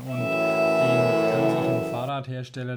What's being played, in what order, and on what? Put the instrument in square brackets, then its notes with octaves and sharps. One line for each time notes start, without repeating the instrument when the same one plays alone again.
[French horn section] F#2 A2 E3 [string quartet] E5